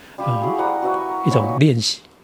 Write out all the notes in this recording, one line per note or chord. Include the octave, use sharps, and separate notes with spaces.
G3 F4 G4
E4 F#4 G#4
G3 F#5 A#5 D6
F#4 B4 E5
A#4
A#2 D#4 C#5 B5